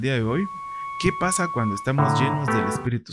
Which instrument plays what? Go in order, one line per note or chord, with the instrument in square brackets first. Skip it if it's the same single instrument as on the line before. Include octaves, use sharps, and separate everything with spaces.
[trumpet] C#6
[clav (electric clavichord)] A2 D3 [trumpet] A#5
[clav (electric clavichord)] A3 B3 G4 [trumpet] F#4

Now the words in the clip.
día de hoy. ¿Qué pasa cuando estamos llenos del Espíritu